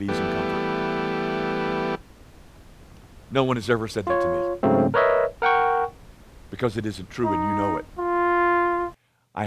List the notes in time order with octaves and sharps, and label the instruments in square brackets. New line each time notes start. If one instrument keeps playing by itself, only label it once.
[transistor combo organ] E3 G3 A3 B3 G4
[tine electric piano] F4 C#5
G#2 C#3 F#3 A3 C4
A#4 B4 C#5 D#5 E5
A#4 F#5 G5 C#6
[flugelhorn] D#4
F4